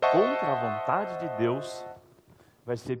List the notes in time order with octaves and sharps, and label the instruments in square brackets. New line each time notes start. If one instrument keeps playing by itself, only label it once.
[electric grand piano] C5 D#5 E5 F#5 A5 C#6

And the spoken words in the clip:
contra a vontade de Deus, vai ser